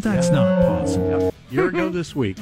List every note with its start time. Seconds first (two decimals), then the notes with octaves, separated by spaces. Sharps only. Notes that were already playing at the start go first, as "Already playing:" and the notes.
0.10 F3
0.34 F#3
0.57 F3
0.69 G#2
0.81 F#2